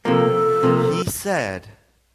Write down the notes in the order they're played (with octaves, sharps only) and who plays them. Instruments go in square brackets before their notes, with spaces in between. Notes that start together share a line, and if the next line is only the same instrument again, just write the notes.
[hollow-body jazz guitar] C3 F3 A#3 [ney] A4
[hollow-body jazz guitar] C3 F3 A#3